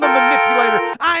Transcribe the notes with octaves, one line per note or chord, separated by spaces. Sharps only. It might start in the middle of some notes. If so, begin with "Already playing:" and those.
F4 A4 A#4 G5